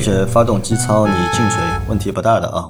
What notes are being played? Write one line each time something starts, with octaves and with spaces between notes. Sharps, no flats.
F#2 A#2
B2 F#5
D#3 F#3 C#4 A4 G#5
G2 A#2 F3
G#1 C#2 F#2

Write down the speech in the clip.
且发动机舱你进水问题不大的啊。